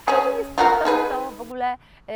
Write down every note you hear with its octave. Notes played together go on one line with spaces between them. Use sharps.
C#4 G#4
F4 F#4 A#4
D#4 G#4 B4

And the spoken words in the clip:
A jeżeli jest tutaj ktoś, kto w ogóle